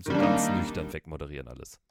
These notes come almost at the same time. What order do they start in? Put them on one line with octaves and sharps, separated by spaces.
D#3 G3 D4 A#3 D#4